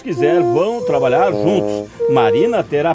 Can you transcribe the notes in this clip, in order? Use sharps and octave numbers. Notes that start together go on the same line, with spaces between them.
F4
B4
G#2
A#4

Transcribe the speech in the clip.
quiser, vão trabalhar juntos. Marina terá